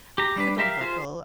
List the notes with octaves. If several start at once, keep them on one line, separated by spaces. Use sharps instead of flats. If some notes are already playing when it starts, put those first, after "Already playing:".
G4 A#5
G3 D4 B4
G4 A#4 E5 F5
F4 G#4 C5